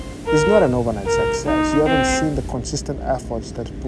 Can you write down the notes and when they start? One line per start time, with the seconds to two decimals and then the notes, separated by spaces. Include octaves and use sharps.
0.27 A#4
1.06 A#4
1.46 D#4
1.86 C4